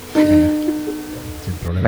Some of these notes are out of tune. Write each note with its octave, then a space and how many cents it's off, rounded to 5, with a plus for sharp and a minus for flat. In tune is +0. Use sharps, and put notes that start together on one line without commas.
D#4 -40